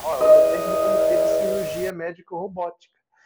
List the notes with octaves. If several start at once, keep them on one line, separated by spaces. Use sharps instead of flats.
E2 D#5